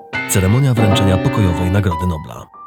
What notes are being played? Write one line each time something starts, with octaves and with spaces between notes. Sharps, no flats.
C3 A#4 A5 F#6 C7
G1 D#3 D4 F#4 C#5 G5
C3 D#6
B5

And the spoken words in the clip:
Ceremonia wręczenia pokojowej Nagrody Nobla.